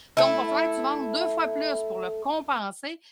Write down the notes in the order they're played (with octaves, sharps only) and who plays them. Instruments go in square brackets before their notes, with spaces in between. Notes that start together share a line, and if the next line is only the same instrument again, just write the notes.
[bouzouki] A3 E4